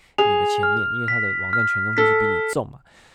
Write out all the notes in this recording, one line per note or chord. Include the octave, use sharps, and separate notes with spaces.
G#4 F7
F6
B6
F6
A4 B6